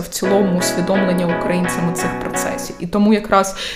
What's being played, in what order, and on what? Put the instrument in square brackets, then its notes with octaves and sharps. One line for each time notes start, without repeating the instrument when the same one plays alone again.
[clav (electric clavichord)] B2 G#3 C#4 E4 B4
B2 G#3 C#4 E4 B4
B2 G#3 C#4 E4 B4
B2 G#3 C#4 E4 B4
B2 F#3 C#4 F#4
B2 F#3 C#4 F#4
B2 F#3 C#4 F#4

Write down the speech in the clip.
в цілому усвідомлення українцями цих процесів. І тому якраз